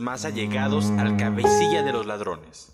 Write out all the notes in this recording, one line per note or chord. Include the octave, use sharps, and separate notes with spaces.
G#2
G#4 G#5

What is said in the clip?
más allegados al cabecilla de los ladrones.